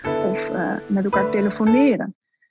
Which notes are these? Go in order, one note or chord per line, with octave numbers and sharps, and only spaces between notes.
D3 B3 E4 A4 A5
D3 A3 D4 B4 B5
A4 A5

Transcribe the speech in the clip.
Of uh, met elkaar telefoneren.